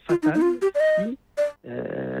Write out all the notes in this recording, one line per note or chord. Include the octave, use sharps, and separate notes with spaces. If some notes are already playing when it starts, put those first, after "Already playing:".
F4
D#4
D#4
F4
G4
D5
D#5
D5